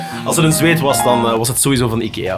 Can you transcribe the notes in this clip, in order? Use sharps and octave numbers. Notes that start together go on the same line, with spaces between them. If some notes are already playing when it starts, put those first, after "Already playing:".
Already playing: G5
A#2
G#3
A#2 D#5
G#3
A#2 F5
G#5
G#3 A#5